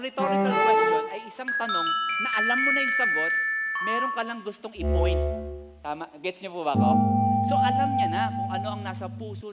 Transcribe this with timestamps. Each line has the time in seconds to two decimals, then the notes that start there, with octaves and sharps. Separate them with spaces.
0.19 G3
0.50 A4
1.48 G#6
1.69 E6
1.87 F#7
2.09 D7
2.33 A6
2.58 C#7
2.88 A6
3.30 A6
3.75 C#6
4.78 D2
6.75 G#2 A#3 G5